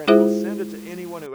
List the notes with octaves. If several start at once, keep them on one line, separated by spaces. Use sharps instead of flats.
G#3 E4 F4 G#4 C5 E5